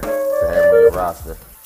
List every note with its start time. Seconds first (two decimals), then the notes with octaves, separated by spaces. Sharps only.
0.07 C#5
0.32 D5
0.56 D5
0.72 A#4